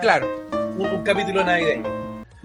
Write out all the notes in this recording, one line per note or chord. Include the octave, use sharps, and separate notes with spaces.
D#4 C5
A2 D5
A2 D#5
A3 G5
A5
D#4
D5
A2
C5